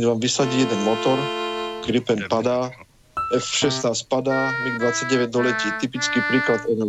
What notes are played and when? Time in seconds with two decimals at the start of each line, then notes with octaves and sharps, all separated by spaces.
0.36 A3 F4
3.17 E6
3.62 C3
4.30 A#4
4.80 E4
5.37 A3
5.97 D4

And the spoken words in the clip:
vám vysadí jeden motor, Gripen padá, F-16 padá, MiG-29 doletí. Typický príklad Emil